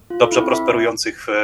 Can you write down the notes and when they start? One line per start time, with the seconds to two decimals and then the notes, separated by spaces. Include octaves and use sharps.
0.10 F4
0.21 A4
0.32 E4
0.43 C4
0.53 E5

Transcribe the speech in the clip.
dobrze prosperujących